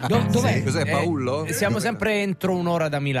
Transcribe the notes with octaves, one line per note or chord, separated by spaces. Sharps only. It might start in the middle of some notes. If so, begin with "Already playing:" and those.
G#2 C#3 F3